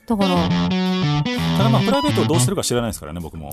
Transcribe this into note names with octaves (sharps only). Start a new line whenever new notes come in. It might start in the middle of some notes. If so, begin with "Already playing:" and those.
C#4
F2
F2
F#3
D3
B3
E2
C3
G3
B5
A2
B2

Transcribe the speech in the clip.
だからただまあプライベートをどうしてるか知らないですからね僕も。